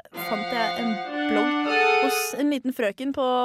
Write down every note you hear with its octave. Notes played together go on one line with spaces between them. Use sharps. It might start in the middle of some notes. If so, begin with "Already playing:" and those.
F3 F5 F#5
D4 F#5
G#4 A4 F#5 D#6 F6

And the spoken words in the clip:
fant jeg en blogg hos en liten frøken på